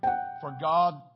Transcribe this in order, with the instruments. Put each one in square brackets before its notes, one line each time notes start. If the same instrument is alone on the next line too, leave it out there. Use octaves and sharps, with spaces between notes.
[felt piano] F#5 G5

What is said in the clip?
for God